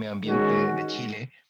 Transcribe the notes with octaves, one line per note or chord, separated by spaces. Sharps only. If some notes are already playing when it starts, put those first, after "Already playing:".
D#3 G#3 C#4 F#4